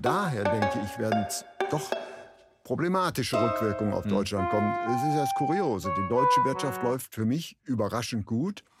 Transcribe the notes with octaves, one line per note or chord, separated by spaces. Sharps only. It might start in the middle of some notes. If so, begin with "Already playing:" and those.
F#4
D4
C#4
F5
G4
E5
D#4 C5 E5
F4
G5
C#5
B4
F#3